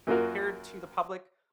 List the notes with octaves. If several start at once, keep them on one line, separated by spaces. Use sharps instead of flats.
F#2 A#3 F4 F#4 A#4